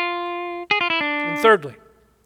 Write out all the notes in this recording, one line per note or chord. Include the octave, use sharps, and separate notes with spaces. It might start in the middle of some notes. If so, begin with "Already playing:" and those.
Already playing: F4
G#4
F4
E4
D4